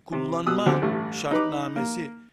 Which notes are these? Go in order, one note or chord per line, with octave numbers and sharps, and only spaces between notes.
C3
B2 D#6 E6 F#6
D2 D3 C4
A1 G2 A3
D#4 B4 D6
A#3